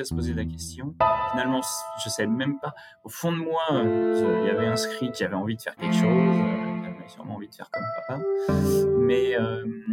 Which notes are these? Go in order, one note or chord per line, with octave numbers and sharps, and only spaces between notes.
E2
E5 A5 B5 D#6
A3 F4
B4
E5
F3 A3
E5
G4
F2 D3 G3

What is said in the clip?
à se poser la question. Finalement, je sais même pas. Au fond de moi, il y avait inscrit qui avait envie de faire quelque chose. J'avais sûrement envie de faire comme papa, mais